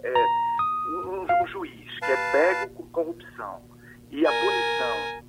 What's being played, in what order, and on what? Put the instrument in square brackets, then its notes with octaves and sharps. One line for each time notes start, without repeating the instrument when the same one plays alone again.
[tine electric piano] A#5
D#6
F5
[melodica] B4 F5 A5
[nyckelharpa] A#4 G#5